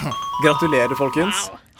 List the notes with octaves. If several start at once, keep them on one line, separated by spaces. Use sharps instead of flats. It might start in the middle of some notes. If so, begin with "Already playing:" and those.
C#6
C#6
B5
D#6
A#5